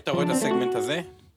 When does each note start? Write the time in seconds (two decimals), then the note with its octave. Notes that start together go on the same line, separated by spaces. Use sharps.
0.13 F3
0.23 D4
0.32 C4
0.41 A3
0.51 F#4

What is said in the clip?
אתה רואה את הסגמנט הזה?